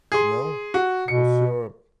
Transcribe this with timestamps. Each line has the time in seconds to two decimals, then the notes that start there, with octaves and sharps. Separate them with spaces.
0.12 G#4 C6
0.74 F#4
1.08 B2 C#7